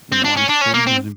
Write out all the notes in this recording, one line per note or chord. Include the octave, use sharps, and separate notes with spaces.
C4
D4
C#4
D4
C#4
A#3
C4